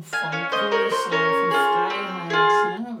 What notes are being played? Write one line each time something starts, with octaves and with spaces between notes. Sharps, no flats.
F5 G#5
C#4 C#5 F5
C5 D#5
F#4 A#4 C#5
C5
C#4 A#4 C#5
F4 G#4
C4
F4 G#4